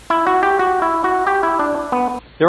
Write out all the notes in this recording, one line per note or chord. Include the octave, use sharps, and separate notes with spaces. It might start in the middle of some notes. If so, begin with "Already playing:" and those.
E4
F#4
G4
F#4
E4
F#4
G4
E4
D4
B3